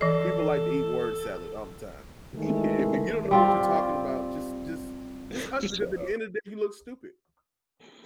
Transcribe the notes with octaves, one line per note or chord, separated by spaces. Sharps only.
E3 A4 D#5
D#3 E3 G#3 A3
G3 C4 F4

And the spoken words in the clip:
People like to eat word salad all the time if you don't know what you're talking about, just just, just because at the end of the day you look stupid.